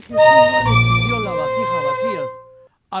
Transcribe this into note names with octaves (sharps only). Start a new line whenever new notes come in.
D#5 A#5
A#1 D6
C5